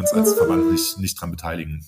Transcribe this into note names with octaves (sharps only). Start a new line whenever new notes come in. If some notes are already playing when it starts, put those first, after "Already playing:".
D5
A3
G#4
A#4
E4